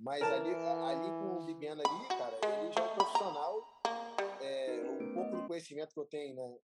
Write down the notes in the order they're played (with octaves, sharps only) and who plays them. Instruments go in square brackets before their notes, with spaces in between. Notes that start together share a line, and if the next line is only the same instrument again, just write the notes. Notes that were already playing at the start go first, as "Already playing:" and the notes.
[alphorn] E3 [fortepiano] A#4 A5
[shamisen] B5
F#4
G#3
A3
B5
A#5
A#3
G3
[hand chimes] D#4 F#4 A#4 B4
C#4 B4
A3 B3 D7
D#5
C#4 C6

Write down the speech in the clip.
Mas ali, ali com o Bibiano ali, cara, ele já é um profissional. É, um pouco do conhecimento que eu tenho, né?